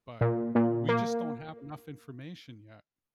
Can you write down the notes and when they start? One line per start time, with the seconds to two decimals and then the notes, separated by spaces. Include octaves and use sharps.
0.21 A#2
0.55 A#2
0.89 A#3